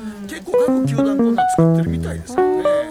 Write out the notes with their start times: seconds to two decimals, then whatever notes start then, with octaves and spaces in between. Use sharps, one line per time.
0.54 B4
0.68 C4
0.84 C#3
0.98 C#4
1.19 A#3
1.38 F#5
1.58 E3
1.86 E2
2.38 F#4
2.65 D5